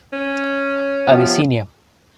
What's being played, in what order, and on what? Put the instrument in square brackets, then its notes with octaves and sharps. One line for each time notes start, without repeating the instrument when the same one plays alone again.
[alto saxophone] C#4
[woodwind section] C3 F3 B3